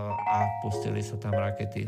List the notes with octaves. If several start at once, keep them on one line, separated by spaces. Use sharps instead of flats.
A#5
G#5
F#5 A#5
F5 G#5
F4 G#4 C#5
C#5 F5